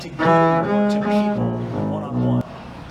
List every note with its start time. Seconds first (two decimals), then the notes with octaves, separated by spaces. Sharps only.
0.19 E3
0.64 G#3
1.02 G#3
1.36 A#1
1.70 G#1
2.09 B1